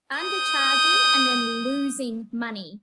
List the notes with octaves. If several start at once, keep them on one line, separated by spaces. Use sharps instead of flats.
D#6 G6